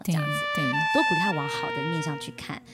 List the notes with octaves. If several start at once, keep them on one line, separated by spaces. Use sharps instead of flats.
D5
A5
A#4